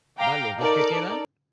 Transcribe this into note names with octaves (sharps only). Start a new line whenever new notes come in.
F5 G5 A#5 D6
D#4 A4 A#4 D5